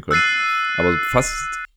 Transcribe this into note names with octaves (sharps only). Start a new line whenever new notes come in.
E6 F#6 A6 C7 D#7